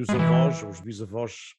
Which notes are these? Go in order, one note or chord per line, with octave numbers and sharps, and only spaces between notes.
G#3
B2
E3